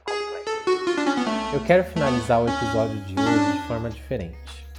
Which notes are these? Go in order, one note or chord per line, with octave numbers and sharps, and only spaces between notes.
G#4
A4
F#4
F4
D4
C#4
B3
A3
A3
B3
C#4
C#4
D4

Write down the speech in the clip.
complexos. Eu quero finalizar o episódio de hoje de forma diferente.